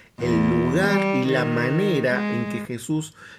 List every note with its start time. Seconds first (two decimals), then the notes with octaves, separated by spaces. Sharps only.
0.20 E2
0.87 G3
1.28 D#3
2.12 G#3